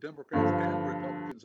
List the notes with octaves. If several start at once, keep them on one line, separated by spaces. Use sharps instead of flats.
G2 D3 F3